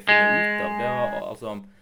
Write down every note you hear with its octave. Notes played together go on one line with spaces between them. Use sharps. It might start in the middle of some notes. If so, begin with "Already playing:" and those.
G#3